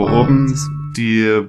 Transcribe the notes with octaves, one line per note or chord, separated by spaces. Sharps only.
G1 D3 C#6 E6